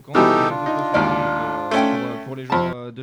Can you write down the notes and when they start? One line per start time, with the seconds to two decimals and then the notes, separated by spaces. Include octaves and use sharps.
0.15 B2 E3 G3 D#4 G4 A4
0.50 D4 F4
0.66 D#4
0.94 G#1 D#2 D5
1.71 A3 C#4 G5
2.50 F2 A5